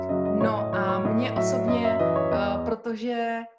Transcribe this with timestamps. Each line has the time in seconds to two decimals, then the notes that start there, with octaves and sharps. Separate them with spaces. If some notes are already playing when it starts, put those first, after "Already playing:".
Already playing: F#2 E5
0.09 C#3 F#3 D#5
0.25 D#5
0.41 A2 C#5
0.57 D#5
0.73 F#3 C#5
0.89 C#5
1.05 A2 D#5
1.36 F#3 E5
1.68 F#2 D#5
1.84 E5
1.99 E3 D#5
2.16 C#5
2.31 E2 D#5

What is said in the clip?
No a mě osobně, uh, protože